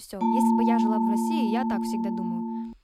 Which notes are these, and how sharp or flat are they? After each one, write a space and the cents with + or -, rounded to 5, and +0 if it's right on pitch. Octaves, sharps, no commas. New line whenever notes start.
A#3 -35 F4 +0 A5 +0